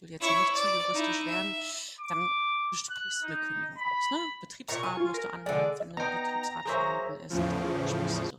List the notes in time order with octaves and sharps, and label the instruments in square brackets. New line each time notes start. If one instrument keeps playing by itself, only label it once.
[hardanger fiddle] E4 C#5
D5
D#4 E4
E5
[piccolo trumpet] D6
F#6
D#4
B5
[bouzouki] A#2 A#5 [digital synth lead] C#6
[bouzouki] G#5
[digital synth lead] F4
A#4
[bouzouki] D3 G#3 [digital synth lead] D5
[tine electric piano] B3 G5 [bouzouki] D#4 [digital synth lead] A#5
[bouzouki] F#3 A#3 C#5 [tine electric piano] G#4 C5 E5
[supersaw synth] E2 A2 C#3 F3